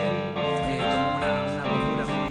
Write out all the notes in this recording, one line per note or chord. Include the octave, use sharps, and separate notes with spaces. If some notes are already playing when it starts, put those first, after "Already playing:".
Already playing: G2 D3 G3
F2 D3 F3
G2 F3 C4 F4 A4
G2 G3 D4 A4
D2 C3 G3 C4
C3 G3 D4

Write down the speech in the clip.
él eh, tomó una, una postura muy,